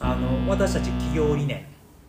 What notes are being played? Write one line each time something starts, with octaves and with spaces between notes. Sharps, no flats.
B1 B2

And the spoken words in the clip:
あの私たち企業理念っ